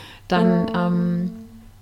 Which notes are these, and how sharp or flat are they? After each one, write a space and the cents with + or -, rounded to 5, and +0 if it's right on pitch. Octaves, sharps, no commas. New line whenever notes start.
A3 +30
A3 +30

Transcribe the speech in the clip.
dann ähm,